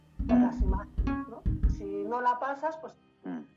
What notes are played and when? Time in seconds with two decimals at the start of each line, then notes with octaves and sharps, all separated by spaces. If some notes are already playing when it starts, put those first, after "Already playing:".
0.19 C#4
0.29 B3
0.60 C#4
0.68 D#4
0.98 D#4
1.07 C#4
1.46 D#4
1.63 D#4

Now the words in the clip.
por Mm. las imágenes, ¿no? Si no la pasas, pues Mm,